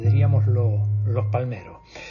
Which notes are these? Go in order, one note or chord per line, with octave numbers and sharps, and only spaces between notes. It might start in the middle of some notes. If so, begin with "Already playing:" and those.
G#2